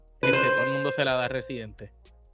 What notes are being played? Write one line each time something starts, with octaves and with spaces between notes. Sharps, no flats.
B4
C5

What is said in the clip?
este, todo el mundo se la da a Residente.